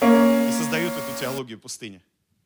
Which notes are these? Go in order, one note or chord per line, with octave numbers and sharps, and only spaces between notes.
A#3 C#4